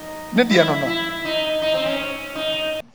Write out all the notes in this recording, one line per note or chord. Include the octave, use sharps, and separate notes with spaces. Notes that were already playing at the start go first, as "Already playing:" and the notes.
Already playing: D#4
E4
E4
D#4
D#4
C4
C#4
D#4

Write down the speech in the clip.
ne deɛ no no